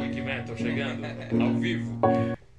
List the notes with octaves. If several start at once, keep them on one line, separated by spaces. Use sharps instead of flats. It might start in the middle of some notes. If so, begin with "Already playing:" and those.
Already playing: A#2 A#3 C#4 C#5 F#5
A#2 A#3 C#4
A#2 A#3 C#4
A#2 A#3 C#4 C#5 F#5